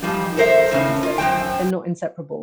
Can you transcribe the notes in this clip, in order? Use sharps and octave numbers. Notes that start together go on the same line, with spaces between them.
G#2 F3 G3
A4 A#4 C5 D5 E5
A2 C#3 C#4
F4
F#2 G#3 C5 G5